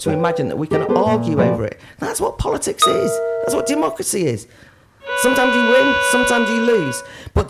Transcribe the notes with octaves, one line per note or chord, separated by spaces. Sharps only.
B4 C#5 F5 G5
G4 A4 A#4 D#5 G5
B3 G4 A4 B4 C5
A#2
A#2 F3 A3 F#4 B4 D5
A#4 E5 D#6
B4 C#5